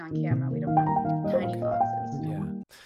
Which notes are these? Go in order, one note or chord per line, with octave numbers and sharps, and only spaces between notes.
D#3 A#3
C3
D#3 A#3
D#3 F5
G5
G3 A#3 A#5
G5
D#3 F5
G3 A#3 D#5
C5
A#2 F5
A#3 D#5
F5
A#2 G5
A#3
D#3
G3 A#3